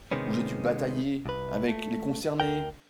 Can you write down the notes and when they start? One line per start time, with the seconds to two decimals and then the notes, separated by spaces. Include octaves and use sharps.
0.11 C3 D#3 G#3 B3 C#4
1.26 C2 B4
1.68 A3
2.40 D2 A#2 A#4 G5